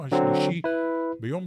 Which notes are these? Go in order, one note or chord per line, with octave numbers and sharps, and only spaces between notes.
D3 F#3 C4
E4 B4